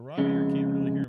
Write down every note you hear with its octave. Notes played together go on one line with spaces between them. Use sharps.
F2 C#3 G#3